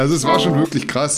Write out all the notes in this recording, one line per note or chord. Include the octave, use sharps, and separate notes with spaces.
D3 A3 C4 E4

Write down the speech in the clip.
Also es war schon wirklich krass.